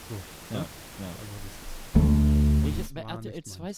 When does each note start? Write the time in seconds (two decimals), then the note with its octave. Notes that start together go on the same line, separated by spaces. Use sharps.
1.95 D2 A3